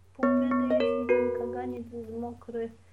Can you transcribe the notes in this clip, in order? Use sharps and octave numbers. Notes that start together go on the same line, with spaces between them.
B3 C#5
B3
D#5
A#4 C#5
F#4 B4